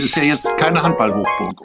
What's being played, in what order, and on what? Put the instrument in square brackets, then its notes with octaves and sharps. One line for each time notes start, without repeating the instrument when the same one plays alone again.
[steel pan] G#5
F#4 G#4 A#4 F5 G#5 C6
F4 G#4 A#4 C5 G#5
B4 C#5 F#5 A#5
D5 D#5
G#5 C6 C#6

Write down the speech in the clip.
ist ja jetzt keine Handballhochburg,